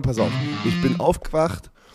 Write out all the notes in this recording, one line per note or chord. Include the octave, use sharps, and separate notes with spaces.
A2
C3
D3
G#2
F3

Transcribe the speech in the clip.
pass auf. Ich bin aufgewacht,